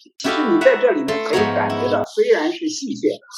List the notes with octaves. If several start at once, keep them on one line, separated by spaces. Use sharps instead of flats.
E4 F#4 G4 A4 D#5 F5
B4 E5 F#5 G#5 A#5
A3 A4 C6
G#2 F3 G#3 B3 C#5 A#5
E4